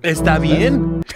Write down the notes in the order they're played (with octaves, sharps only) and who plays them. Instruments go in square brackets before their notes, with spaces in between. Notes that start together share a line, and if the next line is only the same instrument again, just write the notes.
[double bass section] B1 E3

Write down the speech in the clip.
Está ¿Sabes? bien.